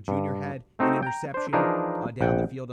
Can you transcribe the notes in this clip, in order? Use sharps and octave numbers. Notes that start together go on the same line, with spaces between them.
G2
A3 C4 D#4 F#4 A4
G5 A#5
D4 C5
E3 F3 D4 D#4 G#4 A#4
A#1 F#5 G5